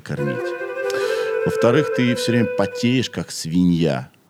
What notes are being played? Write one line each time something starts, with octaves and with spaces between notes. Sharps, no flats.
F4 B4
C5
B4
G4
F4 C5
B4
G4 C5
B4
C5
G4 B4
C5
B4
A4
C5
B4
C5
B4
C5
B4
C5
B4
C5
B4
C5
B4
C5
B4
B4